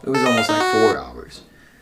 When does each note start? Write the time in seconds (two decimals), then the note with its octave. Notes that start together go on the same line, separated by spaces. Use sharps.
0.14 A4
0.26 D#5
0.37 F5
0.49 D#4
0.60 F#4